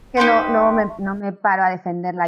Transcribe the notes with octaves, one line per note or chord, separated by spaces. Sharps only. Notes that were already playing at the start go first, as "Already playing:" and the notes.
D#4 G4 B4 C5